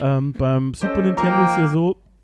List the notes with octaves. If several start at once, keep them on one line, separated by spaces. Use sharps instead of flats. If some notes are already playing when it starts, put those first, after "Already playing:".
C#4 G4 A4 C5 D#5
F3 A#3 D#4 A#4 G5